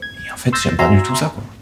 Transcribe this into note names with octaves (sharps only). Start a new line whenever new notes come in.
G#6
C6 E6 G6 A6 A#6
F#4 E5 G#5 A#5 C6 E6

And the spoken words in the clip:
et, en fait, j'aime pas du tout ça. Quoi.